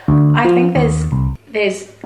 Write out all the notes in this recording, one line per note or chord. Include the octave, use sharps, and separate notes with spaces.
D2
F3
D#2
C2